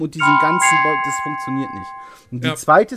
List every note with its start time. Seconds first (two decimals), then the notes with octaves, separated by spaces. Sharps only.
0.19 G5 B5 C6 F6 C#7 F7
0.61 G5 C6 G#6 C7 C#7 F7